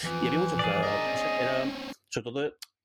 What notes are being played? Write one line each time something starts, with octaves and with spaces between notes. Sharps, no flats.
F2 E3 F3
G#4 D5
D4 A#4 D#5
C4 C#4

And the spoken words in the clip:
Y había muchas cosas, no sé, era, sobre todo,